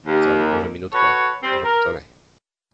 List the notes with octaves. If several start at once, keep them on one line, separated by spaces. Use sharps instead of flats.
D#2
F#4 A4 B4 C#5
G3 C4
A#4